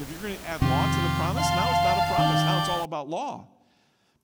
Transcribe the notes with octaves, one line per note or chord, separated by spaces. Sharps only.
F2 C3 D#3 F4 G4
F5 A5 C6
D#3 D5 G5